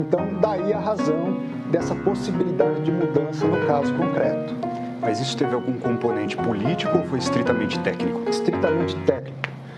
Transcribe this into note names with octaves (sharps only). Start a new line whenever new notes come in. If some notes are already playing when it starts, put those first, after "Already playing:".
Already playing: D#3
F2 D#4 D#5
D#3
D#4 D#5
F2
B3 C#4 C#5
B3
B2
C#2
B2
F#3
D#3 A#4
D#3
A#4
D#3
G#2 G#4
B4
A#4
B3
B3 B4
D#3
C#4 C#5
C#5
A#3 D#4 D#5
B2
F4 F5
B2
B2 F4 F5
A#3
F#4 F#5
F#3
G#3 F#4 F#5
G#5
G#3 F#4 F#5
F2 F#4 F#5
G#3 F4 F5
D#4 D#5
F2
F3
C#4 C#5
F#2 B3 B4
F3
A#3
A#3 G#4
F#2
B4
A#4
F#2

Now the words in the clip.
Então, daí a razão dessa possibilidade de mudança no caso concreto. Mas isso teve algum componente político ou foi estritamente técnico? Estritamente técnico.